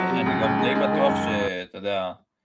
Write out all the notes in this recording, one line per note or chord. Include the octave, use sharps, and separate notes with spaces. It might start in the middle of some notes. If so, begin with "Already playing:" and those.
Already playing: F3 F#3
C3
C#2
C#2
G#3
G#3
D#3
F#2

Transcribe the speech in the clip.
אני גם די בטוח שאתה יודע,